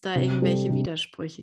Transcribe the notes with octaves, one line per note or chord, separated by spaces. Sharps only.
C3
G3 C4 A4
C3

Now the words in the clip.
da irgendwelche Widersprüche